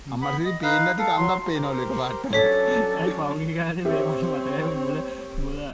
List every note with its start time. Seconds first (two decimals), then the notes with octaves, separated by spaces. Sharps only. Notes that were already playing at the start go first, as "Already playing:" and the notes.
0.22 B3 B5
0.45 D#5
0.63 D#4 B4 F5
0.98 A4 F5
1.17 F#3 C6
1.55 G4 A#4 C5
2.33 F#3 C#4 D4 A4 C#5 B6
3.85 C4 G4 C#5 E5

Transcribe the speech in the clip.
අම්මර්සිරි පේෙන් ඇති කන්දක් පේනවල එක පාට පට්ට ඇයි පවගකාල වේමට මතකයි මුල මුල